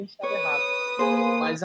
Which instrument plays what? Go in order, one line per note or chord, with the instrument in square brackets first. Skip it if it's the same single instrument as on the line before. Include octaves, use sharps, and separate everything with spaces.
[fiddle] B4 D#6 [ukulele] C#5
[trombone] A#3 [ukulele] G#4 C5